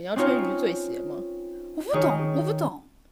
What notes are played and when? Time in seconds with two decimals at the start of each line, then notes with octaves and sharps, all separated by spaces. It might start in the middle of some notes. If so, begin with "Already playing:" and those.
0.16 C4 C#4 D#4 F4 C#5
1.93 D#3 G#4 C#5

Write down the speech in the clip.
你要穿鱼嘴鞋吗？我不懂，我不懂。